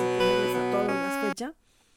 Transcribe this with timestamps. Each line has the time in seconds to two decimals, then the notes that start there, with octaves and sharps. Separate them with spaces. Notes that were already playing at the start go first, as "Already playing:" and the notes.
Already playing: B2 F#3 B3
0.20 B4
0.55 B3
0.89 C#4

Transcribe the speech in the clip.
de ponerles a todas las fechas,